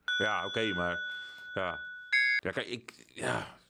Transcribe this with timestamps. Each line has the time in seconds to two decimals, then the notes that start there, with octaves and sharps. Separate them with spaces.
0.08 F#6
2.13 G#6 C7 C#7